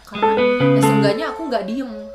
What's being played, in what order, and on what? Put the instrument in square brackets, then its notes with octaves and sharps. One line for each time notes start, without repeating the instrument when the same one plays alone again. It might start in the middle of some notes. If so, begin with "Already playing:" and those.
[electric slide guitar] G#3
[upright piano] A4
[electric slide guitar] B3 [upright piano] B4
[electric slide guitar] C#3 [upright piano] B4
[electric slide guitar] G#3 [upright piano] A4